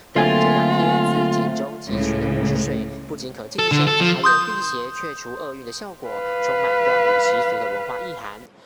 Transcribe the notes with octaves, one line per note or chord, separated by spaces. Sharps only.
D3 F#3 A3 A#3 C4 F4 G#5 C6
C#2 A2 C#3
A4
D3
A4
F3
C6 D#6 G6
B4 F5